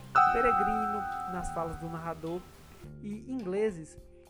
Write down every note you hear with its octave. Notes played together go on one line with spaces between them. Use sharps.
F#5 G5 D#6 E6 F#6